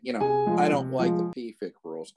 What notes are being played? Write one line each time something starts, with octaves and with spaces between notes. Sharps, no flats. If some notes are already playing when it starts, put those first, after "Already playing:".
C3 G#4 G#5
F3 G#3
C3
F3 G#3